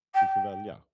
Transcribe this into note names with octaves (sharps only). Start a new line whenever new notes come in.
G5